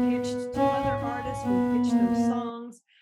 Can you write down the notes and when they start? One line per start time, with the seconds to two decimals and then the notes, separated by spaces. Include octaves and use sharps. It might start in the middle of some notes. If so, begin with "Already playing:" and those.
Already playing: B3
0.56 C#4
1.00 C#4
1.43 B3
1.88 A#3